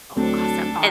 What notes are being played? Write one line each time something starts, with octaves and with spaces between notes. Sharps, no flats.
D2 F#3 A3 C4 D4 A4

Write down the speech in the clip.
Oh, awesome. Awesome.